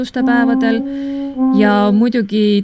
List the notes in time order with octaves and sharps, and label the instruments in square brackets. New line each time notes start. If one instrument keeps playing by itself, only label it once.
[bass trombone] C4
C#4
C4
B3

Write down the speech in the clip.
uste päevadel ja muidugi